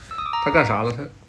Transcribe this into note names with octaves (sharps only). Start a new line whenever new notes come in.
E6
D#6
D6
A#5